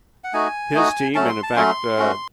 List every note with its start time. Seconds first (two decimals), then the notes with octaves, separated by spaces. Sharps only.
0.24 F#5
0.33 A3 D#4 F#4 G#5
0.74 A3 D#4 F#4
1.15 F#3 A3 C#4 A5
1.29 C6
1.43 A5
1.56 F#3 A3 C#4 C6
1.97 A3 C#4 F#4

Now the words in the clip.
his team, and in fact, uh,